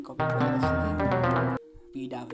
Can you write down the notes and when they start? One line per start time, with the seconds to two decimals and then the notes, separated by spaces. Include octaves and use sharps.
0.19 B2 D#3
0.40 D3 C4
0.63 E2 D#3
0.84 G#3
1.00 B2 G3
1.12 F#3
1.24 F3 C4
1.36 E3